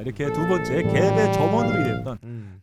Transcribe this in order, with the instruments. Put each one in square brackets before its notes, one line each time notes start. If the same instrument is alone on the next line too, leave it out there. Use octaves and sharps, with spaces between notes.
[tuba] A#1 [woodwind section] A4
[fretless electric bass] A2 E3 [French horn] G3
[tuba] B1 [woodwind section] F5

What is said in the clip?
이렇게 두 번째 갭의 점원으로 일했던 음.